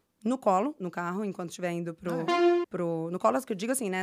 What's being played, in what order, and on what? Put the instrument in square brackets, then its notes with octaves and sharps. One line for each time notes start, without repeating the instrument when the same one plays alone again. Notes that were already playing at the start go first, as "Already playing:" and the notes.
[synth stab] F4